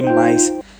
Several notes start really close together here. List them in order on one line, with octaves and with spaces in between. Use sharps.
C5 D#4 G5 F4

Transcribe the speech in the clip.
mais